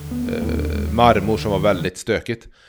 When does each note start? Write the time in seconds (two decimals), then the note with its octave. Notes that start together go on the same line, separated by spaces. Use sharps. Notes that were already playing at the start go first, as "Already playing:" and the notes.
Already playing: D#2 D3
0.11 B3
0.26 A#3
0.41 D#2 D3 B3
0.57 D4
0.72 G#3
0.88 F#3
1.03 D2 D3 F3
1.19 D#3
1.34 D3
1.50 D#3
1.65 D3 F3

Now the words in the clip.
Eh, Marmor som var väldigt stökigt.